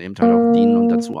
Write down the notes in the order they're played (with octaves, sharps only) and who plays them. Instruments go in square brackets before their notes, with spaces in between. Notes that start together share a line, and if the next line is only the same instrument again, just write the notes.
[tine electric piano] A#3